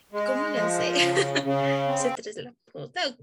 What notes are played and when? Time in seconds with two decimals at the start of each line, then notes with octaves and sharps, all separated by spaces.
0.12 G#3
0.56 F3
1.00 C#3
1.44 C#3
1.87 C4